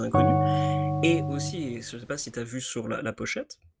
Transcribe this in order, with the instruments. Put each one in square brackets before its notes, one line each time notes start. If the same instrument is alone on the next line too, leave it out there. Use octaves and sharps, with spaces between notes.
[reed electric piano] G2 D3 D#4 C#5 F#5 C#6